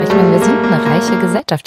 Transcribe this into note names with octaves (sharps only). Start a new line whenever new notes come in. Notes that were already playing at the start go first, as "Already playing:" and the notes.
Already playing: F#3 G#3
G3 A3
A#3
A#3
A#3
A#3